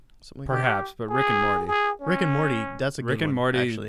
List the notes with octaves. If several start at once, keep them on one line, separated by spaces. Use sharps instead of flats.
G4
G#4
G#4
C#4